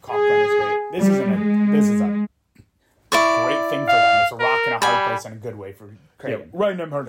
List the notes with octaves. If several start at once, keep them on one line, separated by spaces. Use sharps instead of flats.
G#4
G3
G#3
E4 D5 C#6
F5
A#4
G3 G#5 B5